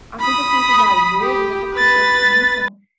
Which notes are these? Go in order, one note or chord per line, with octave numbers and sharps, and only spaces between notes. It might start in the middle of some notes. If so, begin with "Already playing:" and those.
B5 D#6
G4
B4 A6